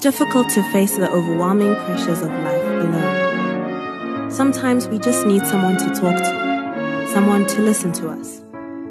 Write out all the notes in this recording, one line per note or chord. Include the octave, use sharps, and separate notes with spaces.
D#3 G#3 C#4 A#5
D#3 A#3 C#4
F3 G#3 C#4 A#5
F3 G#3 C4
F3 C4 D#5
F#3 A#3 C#4
F3 C4 C5
F3 G#3 C#4
F#3 C#4 C#5
D#3 F#3 A#3 C#4
F#3 C#4 D#5
F3 A#3 C#4
F3 C4 D#5
F#3 C4
F3 C4 D#5
D#3 A#3 C#4 F#5
F3 G#3 C#4
F#3 C4 F5
F#3 C#4
D#3 A#3 C#4 C#5
F3 A#3 C#4
F3 G#3 C4
F#3 A#3 C#4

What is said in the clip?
difficult to face the overwhelming pressures of life alone. Sometimes we just need someone to talk to, someone to listen to us.